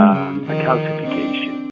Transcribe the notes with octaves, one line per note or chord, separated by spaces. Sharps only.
C#3
D#3 F3
C4 D4